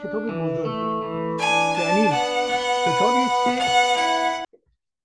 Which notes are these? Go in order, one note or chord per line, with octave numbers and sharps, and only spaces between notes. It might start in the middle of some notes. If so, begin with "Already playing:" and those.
Already playing: D4
E3
A3
E3
D4 G#5
D4 A5
B3 F#5
B3
B4
B3
B3 F#5
E4 F#5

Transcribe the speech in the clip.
کتاب بزرگه یعنی کتابی است که